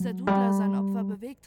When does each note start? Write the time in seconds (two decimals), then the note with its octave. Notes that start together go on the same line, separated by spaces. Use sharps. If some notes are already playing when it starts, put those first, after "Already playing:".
Already playing: F#3
0.27 G3